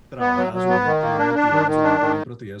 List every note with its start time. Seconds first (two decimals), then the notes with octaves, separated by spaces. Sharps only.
0.19 B3
0.37 F#3
0.53 F#3
0.69 B3
0.85 D#3
1.02 A#3
1.18 D4
1.34 D4
1.51 D#3
1.67 D#3
1.84 D4
2.00 D#3